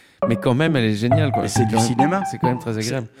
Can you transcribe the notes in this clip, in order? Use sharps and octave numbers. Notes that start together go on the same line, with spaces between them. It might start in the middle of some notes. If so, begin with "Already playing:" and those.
G3 C#5
E3
A2 E5
F5
A2 G5
G5
G3 G5
G5
E3 A5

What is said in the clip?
mais quand même, elle est géniale, quoi. C'est du même- cinéma. C'est quand même très agréable.